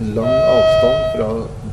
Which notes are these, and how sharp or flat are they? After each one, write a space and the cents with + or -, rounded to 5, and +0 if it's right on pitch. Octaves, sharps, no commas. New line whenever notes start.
D#5 +45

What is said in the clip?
lang avstand fra